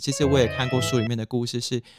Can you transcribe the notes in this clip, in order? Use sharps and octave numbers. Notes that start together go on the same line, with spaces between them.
C#5
F2 C#3 E3 C5
D5
D#5
E5
G#2 E3